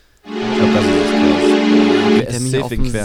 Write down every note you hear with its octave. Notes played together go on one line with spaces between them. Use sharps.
G3 A3 D4 F4 F#4 G#4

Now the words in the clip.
Ich glaube, das ist es. Quer ist es. Oh, Quer geht ist der mir auf den quer.